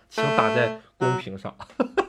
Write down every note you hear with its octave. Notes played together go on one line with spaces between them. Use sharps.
A3
F#3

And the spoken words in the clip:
请打在公屏上。